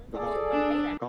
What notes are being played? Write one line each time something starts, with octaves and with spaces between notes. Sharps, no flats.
G#4 A4 D5
D4